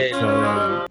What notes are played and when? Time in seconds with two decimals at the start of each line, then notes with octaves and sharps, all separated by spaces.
0.12 C#4 F4
0.27 C#4 F4
0.43 G#3
0.55 G3
0.67 F3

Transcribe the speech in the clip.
que- o sea, de-